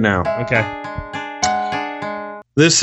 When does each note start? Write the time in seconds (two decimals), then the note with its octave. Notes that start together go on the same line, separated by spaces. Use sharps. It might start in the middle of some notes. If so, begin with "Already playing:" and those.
0.25 G#3 E5
0.54 D4 G#4
0.84 G#3
1.13 D4 G#4
1.42 G#3 F#5
1.72 D4 G#4
2.02 G#3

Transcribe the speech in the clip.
now. Okay. This